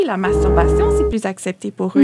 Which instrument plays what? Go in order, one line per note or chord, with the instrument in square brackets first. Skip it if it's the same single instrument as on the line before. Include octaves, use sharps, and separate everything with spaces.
[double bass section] C2 D#3 [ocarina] G#4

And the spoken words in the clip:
La masturbation, c'est plus accepté pour eux.